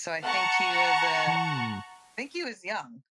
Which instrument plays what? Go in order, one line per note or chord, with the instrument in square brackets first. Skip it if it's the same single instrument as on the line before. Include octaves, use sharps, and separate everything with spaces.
[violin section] F#5 A5 A#5 C#6